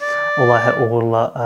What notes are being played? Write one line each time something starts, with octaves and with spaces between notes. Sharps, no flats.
D5